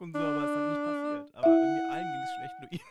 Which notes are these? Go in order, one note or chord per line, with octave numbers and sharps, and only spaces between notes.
D4
E4 E5 F#5